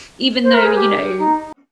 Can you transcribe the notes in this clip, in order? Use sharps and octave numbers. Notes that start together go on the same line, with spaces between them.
C5
A#4
G#4
G4
D#4